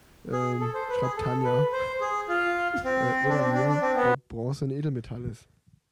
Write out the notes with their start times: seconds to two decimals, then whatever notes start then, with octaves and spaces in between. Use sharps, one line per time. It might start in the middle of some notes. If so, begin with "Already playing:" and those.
0.32 G#4
0.61 A4
0.74 C5
0.89 B4
1.02 G#4
1.16 A4
1.44 B4
1.72 C5
2.01 G#4
2.28 F4
2.84 C4
3.29 D4
3.40 C4
3.54 D4
3.69 D4
3.82 C4
3.96 B3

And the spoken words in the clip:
Ähm, schreibt Tanja äh, oder mir, ob Bronze ein Edelmetall ist.